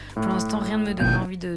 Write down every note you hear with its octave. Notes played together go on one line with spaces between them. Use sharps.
A2
G#1 D#2 B2 A#3 G6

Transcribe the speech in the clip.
pour l'instant, rien ne me donnera envie de.